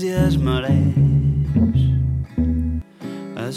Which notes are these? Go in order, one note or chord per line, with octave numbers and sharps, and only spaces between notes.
D2 E3 C#4
F#2 D3 A3 C#4
D2 C#3
D#1 F2 A3 A#3
D#2 C3
D#2 B3